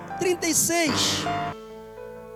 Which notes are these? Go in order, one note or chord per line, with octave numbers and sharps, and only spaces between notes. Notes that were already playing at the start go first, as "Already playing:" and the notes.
Already playing: G1 G2 F3
G5
G#1 G2 D#3
F5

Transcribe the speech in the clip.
36.